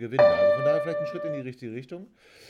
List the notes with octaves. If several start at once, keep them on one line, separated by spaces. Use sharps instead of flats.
D5